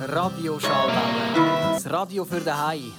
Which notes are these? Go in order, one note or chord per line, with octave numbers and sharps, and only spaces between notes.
G#2 C#5 E5
C3 A#3
D#3 E4 B4 E5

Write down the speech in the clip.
Radio Schallwelle. Das Radio für den Hai